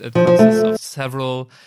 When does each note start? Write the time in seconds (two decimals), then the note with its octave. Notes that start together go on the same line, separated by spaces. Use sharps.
0.15 F3
0.27 F3
0.39 A3